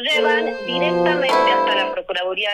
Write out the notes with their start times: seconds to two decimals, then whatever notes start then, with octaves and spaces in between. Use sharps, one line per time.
0.15 A#3 A4 C5
0.66 B2 F3
1.29 G2 A3 B3 E4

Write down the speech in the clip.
llevan directamente hasta la Procuraduría